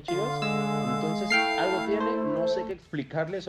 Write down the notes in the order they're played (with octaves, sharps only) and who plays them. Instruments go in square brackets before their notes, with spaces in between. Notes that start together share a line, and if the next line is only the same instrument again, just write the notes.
[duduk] D3 [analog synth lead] F4 [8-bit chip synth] F5
[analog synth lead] G#3 [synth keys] E6
[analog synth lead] A3 [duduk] E4 [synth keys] G5 F6 C7
[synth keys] C5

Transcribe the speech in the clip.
a Chivas, Entonces, algo tiene, no sé qué explicarles.